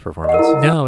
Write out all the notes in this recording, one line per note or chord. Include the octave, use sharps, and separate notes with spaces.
D#5
F#5
A#4
E4
A#4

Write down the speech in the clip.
performance. no,